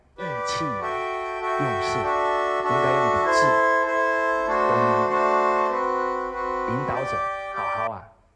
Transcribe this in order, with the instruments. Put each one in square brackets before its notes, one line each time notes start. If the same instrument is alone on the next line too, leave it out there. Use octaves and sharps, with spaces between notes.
[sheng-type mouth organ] G4 B4 D5
F#4 A4 E5 G5
F#4 A4 E5 G5
D4 F#4 A4 E5
D4 F#4 A4 E5
E4 A4 C5
E4 A4 C5
A3 D4 F#4 C5
A3 D4 F#4 C5
C4 F#4 B4
C4 F#4 B4
G4 D5 G5
G4 D5 G5